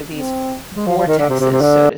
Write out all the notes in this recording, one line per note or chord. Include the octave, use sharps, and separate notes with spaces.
C4
G#3
F3
F3
D#3
D3
C3
C3
C3
D3